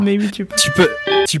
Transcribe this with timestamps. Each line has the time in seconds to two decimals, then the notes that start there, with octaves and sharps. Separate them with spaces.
0.52 D5
1.07 G4 D5 G#5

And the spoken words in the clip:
mais oui, tu peux. tu peux. Tu